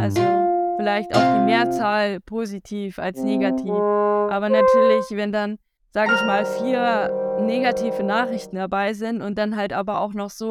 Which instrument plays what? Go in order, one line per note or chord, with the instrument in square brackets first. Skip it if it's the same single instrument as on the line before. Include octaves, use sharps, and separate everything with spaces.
[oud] F4
C3 C4 F4
[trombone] C3
G#3
C5
[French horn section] D#3 F#3 G3 [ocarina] C5 [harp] A#5 F6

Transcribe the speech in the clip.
Also vielleicht auch die Mehrzahl positiv als negativ. Aber natürlich, wenn dann, sage ich mal, vier negative Nachrichten dabei sind und dann halt aber auch noch so